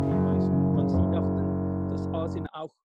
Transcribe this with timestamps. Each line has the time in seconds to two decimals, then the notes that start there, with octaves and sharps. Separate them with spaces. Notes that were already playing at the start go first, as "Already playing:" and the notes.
Already playing: F#1 C#3
0.12 F#2
0.33 F#2
0.53 C#3
0.74 C#3
0.94 F#1